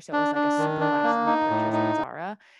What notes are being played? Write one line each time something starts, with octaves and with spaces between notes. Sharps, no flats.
D4
D4
D#3
D4
A#3
D#4
A2
D#4